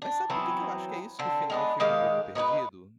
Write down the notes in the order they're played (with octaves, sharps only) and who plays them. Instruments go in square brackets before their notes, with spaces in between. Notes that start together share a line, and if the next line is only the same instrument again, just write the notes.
[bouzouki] D4
E3 F#3 B3 C4
D3 C4
G#3 B3 D4
D#3 G#3 G4 F5
B2 D#4 G#4 B4